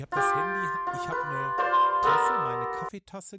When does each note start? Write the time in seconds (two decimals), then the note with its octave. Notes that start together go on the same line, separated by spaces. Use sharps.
0.12 F4 G4
0.87 F4
1.12 B4
1.58 F4 C5 D5 C6
2.03 B3 A4 A#4